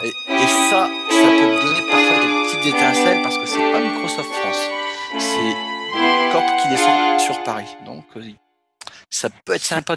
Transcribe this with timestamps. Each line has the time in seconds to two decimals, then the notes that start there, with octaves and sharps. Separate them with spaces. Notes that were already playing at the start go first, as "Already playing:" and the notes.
Already playing: D#6
0.28 C#4 E4 G4
1.09 C#4 E4 A4
1.48 D#6
1.89 D4 F4 G#4 D#6
2.30 D6
2.71 B3 D4 G4
3.51 A3 D4 G4 C#6
4.31 D4 G4
4.72 B5
5.12 A3 C#4 F4 A4 B5
5.93 B3 E4 G4 C6
6.33 F#5
6.74 D4 F4 G#4